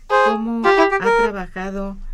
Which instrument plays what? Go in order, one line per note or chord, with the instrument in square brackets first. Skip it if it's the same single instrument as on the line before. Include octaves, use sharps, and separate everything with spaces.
[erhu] G#4 [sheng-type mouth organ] C5
[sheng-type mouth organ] F4 [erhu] G4
[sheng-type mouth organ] E4
G4
A#4